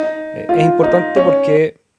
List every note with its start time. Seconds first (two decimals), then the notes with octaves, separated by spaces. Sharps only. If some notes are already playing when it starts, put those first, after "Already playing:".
Already playing: D#4
0.49 F4
0.83 D#4
1.16 C#4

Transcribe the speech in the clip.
Eh, es importante porque